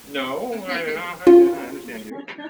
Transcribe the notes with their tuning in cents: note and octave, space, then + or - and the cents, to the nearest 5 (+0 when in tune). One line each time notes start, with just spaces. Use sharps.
C#4 +0 F4 +0